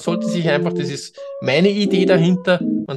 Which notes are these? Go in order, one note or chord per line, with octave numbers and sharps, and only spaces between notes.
A3 C5 D5
F3 F4 A4
C#5
G3 C4 C#4 E4 F#4 G4
B4
E3 G#3 A3 B3 D#4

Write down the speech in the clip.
sollte sich einfach, das ist meine Idee dahinter, man